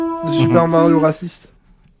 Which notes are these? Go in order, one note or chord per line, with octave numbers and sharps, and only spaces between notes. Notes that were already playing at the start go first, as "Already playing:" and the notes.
Already playing: E4
D4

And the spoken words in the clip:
de Super Mario raciste